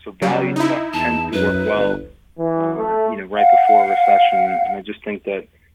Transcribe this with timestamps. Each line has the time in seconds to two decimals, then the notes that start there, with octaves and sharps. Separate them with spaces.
0.22 C#3 F#3 G3
0.56 D#4 E4
0.93 E2 A5
1.33 F#2 B4
1.73 G1
2.39 E3
2.77 A3
3.36 F5 F#5